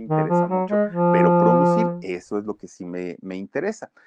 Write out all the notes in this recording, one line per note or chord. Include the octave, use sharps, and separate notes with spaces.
D#3
F3
F#3
G#3
F3